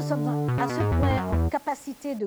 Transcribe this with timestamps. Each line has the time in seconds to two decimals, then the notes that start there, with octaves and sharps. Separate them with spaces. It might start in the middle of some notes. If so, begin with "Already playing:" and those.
Already playing: D3
0.48 B2
0.58 C#3
0.69 B2
0.80 G#2
0.92 E2
1.03 F#2
1.11 G#2
1.17 F#2
1.32 E2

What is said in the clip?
sommes à ce point en capacité de